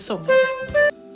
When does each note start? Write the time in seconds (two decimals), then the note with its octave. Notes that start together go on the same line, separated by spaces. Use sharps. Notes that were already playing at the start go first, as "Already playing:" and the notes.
0.28 C5
0.74 D5